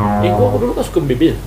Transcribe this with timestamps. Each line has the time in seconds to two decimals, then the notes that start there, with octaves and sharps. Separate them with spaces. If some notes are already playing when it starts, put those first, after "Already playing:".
Already playing: G#2